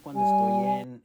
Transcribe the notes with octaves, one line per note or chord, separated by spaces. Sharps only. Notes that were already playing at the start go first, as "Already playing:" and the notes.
G3 G#5